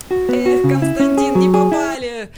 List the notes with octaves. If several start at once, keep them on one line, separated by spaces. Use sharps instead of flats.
F#4
B3
F#4
C#3
E4
C#4
G#4
F#3
G#4
E4